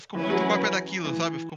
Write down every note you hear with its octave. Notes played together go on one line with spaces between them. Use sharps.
E3 C#4 E4 B4
F#3
E3